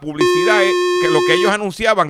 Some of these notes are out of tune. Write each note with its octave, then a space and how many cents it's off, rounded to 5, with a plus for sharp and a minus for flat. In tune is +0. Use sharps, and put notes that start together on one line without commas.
F4 +40